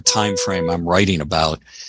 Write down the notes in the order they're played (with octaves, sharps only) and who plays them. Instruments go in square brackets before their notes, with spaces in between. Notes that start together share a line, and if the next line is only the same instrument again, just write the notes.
[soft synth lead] B4